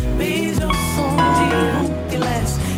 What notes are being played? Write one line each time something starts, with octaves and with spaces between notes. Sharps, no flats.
A5 C#6
D#3 E4 F5 B5 F#6
F#4 A#4 C5 G#5